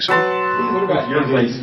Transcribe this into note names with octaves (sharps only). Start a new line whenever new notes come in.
F#3 B4 A5 C6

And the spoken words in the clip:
So. What, about your place?